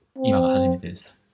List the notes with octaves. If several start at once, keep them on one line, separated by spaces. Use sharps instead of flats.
C4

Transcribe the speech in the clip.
今が初めてです。